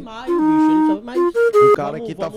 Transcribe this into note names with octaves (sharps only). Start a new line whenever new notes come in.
F4
D#4
F4
A#4
G#4